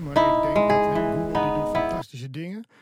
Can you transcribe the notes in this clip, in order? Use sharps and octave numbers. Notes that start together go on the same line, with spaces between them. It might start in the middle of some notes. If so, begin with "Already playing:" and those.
D#4 E4
G#3
G#4
E3
B3 D#4
B3 E4